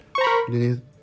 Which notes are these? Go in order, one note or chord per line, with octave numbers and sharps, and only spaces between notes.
A#4 C5 A#5 B5 C#6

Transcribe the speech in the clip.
でね、